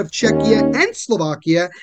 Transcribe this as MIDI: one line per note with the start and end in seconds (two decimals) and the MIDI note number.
0.23 0.73 39
0.23 0.73 61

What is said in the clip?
of Czechia and Slovakia